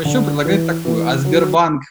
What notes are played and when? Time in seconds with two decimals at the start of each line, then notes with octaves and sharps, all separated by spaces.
0.05 D3
0.45 E3
0.85 E3
1.25 F#3